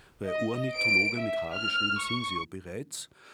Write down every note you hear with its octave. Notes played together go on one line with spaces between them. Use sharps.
D#5
D7
E5
F6
C#6